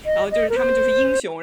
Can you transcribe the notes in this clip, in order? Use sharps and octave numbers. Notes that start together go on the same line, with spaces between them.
D#5
D#5
A#4
C5